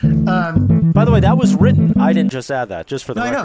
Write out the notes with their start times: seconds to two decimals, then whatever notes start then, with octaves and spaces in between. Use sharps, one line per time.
0.03 D2 D3 E3 A3
0.56 G2 G3 B3
0.60 D3
0.69 E3 A3
0.82 E3
0.95 D3 G3
1.08 E2 B2 D3 G3
1.26 E3 A3
1.43 G3 B3
1.60 G2 D3 G3 B3
1.78 E3 A3
1.89 A3
1.96 G3 B3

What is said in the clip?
Um, By the way, that was written. I didn't just add that, just for the no, I know.